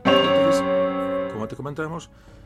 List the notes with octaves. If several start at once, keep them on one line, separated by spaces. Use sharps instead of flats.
F#2 C4 G4 C#5 F7